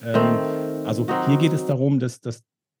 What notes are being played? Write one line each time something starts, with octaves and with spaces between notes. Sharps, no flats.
D#3 A3 C4
F#3 C4 D#4 F#4